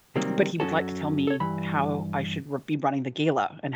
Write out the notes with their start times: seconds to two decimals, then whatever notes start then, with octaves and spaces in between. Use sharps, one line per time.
0.16 C3 D#3 F#3 G3 A#3 C4
0.60 F#2 C#4 F#4 A4
1.27 A4 C#5
1.40 G2 E3 B5